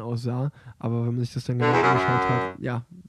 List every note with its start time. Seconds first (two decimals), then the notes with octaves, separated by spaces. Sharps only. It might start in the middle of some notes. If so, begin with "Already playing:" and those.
1.60 D3
1.71 E2
1.82 F#2
1.93 F#2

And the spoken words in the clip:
aussah. Aber wenn man sich das dann genau angeschaut hat, ja,